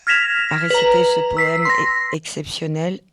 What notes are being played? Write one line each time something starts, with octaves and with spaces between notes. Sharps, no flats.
F6 G#6 A#6 B6 E7 F7
B4 A#5
E6 B6 C7
C6 A#6